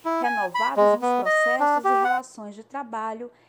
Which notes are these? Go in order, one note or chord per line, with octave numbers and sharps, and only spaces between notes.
E4
G#5
B5
G#3
B3
D#5
D4
G4
F#5